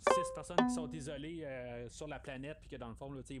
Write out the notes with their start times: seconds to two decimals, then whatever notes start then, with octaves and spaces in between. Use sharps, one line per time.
0.07 C5 D5
0.58 B3